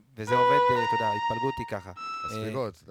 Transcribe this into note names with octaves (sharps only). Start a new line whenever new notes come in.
B4
A#5
E6